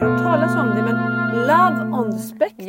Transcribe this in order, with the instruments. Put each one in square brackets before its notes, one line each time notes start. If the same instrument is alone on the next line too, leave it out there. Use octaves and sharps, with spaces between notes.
[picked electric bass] B2 B3 [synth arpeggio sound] A3 [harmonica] F4 F6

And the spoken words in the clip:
har hört talas om det, men Love on the Spectrum.